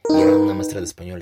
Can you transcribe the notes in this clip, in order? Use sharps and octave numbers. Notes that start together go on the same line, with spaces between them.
D#4 A#4 B4 G5